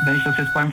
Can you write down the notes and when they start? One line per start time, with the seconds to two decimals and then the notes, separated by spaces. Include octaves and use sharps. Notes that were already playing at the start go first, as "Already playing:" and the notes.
Already playing: F#5
0.36 F#5